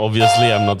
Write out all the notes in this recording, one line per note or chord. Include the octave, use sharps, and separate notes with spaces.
F5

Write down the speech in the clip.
obviously I'm not